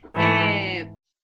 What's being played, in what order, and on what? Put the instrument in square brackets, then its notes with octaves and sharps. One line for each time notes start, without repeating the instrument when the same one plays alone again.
[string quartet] G#2 E3 A3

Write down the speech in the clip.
é,